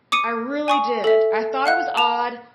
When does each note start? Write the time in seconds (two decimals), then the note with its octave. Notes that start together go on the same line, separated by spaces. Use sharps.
0.12 D6 D#6 C#7 D#7
0.68 G#5 C#6 D#6
1.04 A4 E5
1.66 F5 F#5 F#6
1.97 A5 F7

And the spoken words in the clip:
I really did. I thought it was odd.